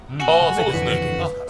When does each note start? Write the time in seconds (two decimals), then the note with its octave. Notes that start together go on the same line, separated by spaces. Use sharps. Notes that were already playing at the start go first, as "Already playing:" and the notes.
0.20 F#4 F#5 G#5
0.73 F2 D3 E3 B4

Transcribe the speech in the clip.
うん。ああそうですね。初めての経験ですあから。